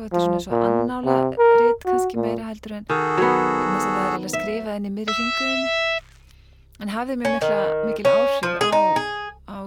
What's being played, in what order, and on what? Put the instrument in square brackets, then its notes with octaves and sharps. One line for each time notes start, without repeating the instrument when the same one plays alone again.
[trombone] F3
A#2
C3
A#4
F#4
A#2
[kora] D#3 [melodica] F#4 G#4 A4
[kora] F#3 B3
E5
[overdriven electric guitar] E5
[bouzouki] C#4
D#3
C#4
F3
G#4
D#4
G#4